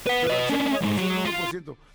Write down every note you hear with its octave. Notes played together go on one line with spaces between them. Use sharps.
B4 F#5
B4 D#5
C#4 D4
C#2 G#2
F#3
F4